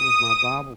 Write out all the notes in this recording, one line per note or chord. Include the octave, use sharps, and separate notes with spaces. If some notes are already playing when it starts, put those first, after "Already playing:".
Already playing: D#6